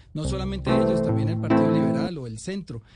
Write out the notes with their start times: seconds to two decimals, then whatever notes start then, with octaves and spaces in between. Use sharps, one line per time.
0.25 C2
0.66 C3 E3 A3 C4
1.08 A2
1.50 E3 A3 C4 E4